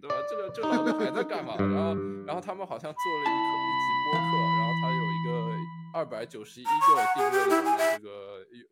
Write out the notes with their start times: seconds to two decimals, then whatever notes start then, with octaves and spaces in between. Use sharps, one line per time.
0.10 D5
0.63 D#4
1.59 G2
2.97 B5
3.26 C2 E4 A5
4.13 E3 F5
6.66 A#5
6.81 C#6
6.96 F#5
7.17 G#4
7.32 G4
7.50 E4
7.65 G#5
7.78 E5